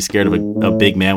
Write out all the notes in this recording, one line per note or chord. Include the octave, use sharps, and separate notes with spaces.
G#2
A2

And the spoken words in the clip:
scared of a, a big man